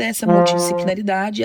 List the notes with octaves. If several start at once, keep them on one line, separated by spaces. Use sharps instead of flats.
F3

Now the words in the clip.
é essa multidisciplinaridade,